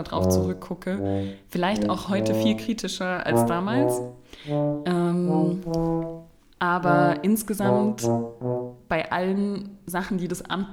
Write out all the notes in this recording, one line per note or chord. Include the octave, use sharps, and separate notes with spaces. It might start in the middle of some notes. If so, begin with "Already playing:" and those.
F#2
G2
G#2
A2
A#2
B2
D3
D#3
E3
D3
B2
A#2
B2